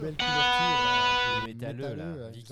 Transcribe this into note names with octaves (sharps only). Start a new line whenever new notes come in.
B4 F#5